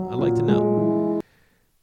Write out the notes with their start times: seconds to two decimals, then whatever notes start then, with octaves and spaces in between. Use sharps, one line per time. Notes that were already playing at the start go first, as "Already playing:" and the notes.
Already playing: F#3
0.19 A#2
0.48 G#3
0.77 E3